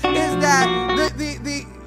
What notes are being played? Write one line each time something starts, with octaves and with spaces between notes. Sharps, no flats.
D4 F#4
F3
A#3 F#4
F#4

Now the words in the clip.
is that the, the, the,